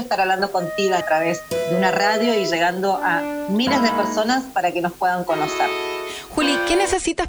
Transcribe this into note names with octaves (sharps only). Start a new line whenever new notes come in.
D#5
B4 E5
D4
G#2 G#3 A#3 D#4 E4
E4 F#4 G#4 A4 D#5
B3 F4 C5 D5 G5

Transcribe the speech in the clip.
estar hablando contigo a través de una radio y llegando a miles de personas para que nos puedan conocer. Juli, ¿qué necesitas